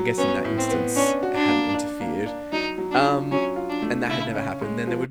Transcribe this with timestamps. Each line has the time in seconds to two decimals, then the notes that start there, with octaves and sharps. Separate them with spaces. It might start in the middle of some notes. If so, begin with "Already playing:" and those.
Already playing: F#3
0.18 B3 C#4
0.44 A2
0.58 C4
0.71 B3
0.96 C#4 D4
1.23 F#4
1.35 D4
1.48 A#3
1.74 D4
2.00 A#3
2.26 D4
2.52 F#3 D#4
2.78 F#3
2.91 D4
3.05 F4
3.31 F#3 C#4
3.56 F4
3.69 D4
3.82 A3
4.09 C#3 E4
4.35 C#4
4.61 G#3
4.87 F3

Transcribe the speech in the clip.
guess in that instance, hadn't interfered, um, and that had never happened, then there would